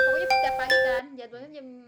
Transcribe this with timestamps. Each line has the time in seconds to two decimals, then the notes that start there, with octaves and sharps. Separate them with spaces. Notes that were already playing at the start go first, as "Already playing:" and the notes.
Already playing: C5 G6
0.30 G5
0.70 C5 A6